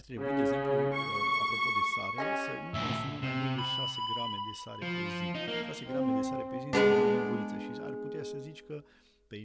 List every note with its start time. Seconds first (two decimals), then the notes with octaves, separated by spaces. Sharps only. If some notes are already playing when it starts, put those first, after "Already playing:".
0.18 C#3
0.94 C#6
2.18 C#4 G4 D#5 G#5
2.74 D2 A#2 E5
3.23 C3
3.59 B5
4.82 F3
5.35 D#4
5.48 A#3
5.91 C4
6.73 G#3 B3 D4